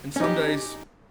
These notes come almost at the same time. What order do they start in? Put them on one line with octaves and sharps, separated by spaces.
C#4 D#4 G4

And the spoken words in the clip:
And some days,